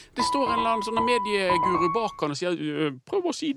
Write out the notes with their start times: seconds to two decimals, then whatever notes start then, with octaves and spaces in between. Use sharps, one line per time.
0.19 B5
0.46 C6
0.58 B5
0.97 B5
1.49 B5
1.63 C6
1.75 C#6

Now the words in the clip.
det står en eller annen sånn medieguru bak han og sier «Øh, prøv å si